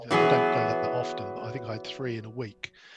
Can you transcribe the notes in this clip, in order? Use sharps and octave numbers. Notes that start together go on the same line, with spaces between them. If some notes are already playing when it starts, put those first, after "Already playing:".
E3 F#3 B3 G#4